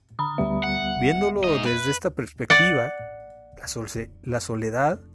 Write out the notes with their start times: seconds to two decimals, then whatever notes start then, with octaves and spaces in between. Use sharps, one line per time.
0.19 D3 A#5 B5 D#6
0.38 D2 G3 B3 E5
0.64 F#5
1.44 G#2 D#5
1.66 B4
2.50 D5 F#5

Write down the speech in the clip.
Viéndolo desde esta perspectiva, la, soledad